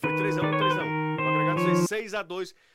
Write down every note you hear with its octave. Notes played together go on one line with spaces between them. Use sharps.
D#3 B4
D#3 D5
C#5
C5
B4
D#3 A#4
D#3 C5
F3 C#5